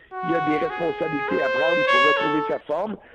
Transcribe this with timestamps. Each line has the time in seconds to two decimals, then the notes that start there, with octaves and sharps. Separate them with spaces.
0.13 F#4
0.70 G#4
1.28 C5
1.87 C#5
2.17 A4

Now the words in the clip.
Il a des responsabilités à prendre pour retrouver sa forme,